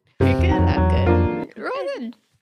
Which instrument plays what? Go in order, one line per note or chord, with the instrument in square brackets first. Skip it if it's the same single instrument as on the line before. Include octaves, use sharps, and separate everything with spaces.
[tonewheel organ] F#2 [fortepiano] C3
[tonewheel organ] E2
[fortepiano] D#3 F#3
[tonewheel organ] F2
[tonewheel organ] E2 [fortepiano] F#3
[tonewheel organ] F#2
[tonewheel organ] F2 [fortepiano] A#3 D4 F4 A#4